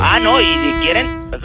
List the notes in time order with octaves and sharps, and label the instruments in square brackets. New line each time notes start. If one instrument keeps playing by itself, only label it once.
[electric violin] E4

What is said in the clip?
Ah, no, y si quieren,